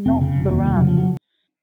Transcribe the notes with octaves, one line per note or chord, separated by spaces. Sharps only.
F1 C4
C#3
F1
D#2
F1 G3
C#3 F#3
F3
F#3